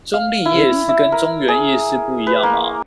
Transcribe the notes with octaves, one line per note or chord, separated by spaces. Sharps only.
F5
E4
E5
A#4
G#4
B4
A#3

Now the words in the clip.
中立夜市跟中原夜市不一样吗？